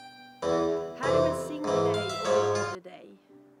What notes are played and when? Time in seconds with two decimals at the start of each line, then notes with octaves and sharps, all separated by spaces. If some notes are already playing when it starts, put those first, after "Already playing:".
Already playing: G5
0.43 E2 E3
1.03 F2 C3 E3
1.64 G#2 E3
1.94 F5
2.10 E5
2.25 G#2 F3 C#5
2.55 F4